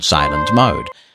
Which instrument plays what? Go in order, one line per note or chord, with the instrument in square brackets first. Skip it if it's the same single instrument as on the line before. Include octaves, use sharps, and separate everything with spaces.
[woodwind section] D4 C5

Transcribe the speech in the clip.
silent mode